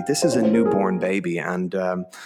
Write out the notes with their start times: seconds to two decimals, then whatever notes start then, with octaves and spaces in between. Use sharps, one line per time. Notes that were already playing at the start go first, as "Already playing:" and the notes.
Already playing: F5 G5
0.22 C5
0.31 E3 A#3 C#4 F4 C#5
0.43 C5
0.53 A#4
0.65 G#4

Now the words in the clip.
This is a newborn baby, and um,